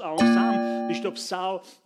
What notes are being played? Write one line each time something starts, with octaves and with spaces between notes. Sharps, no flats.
A#3 F4 D5 G5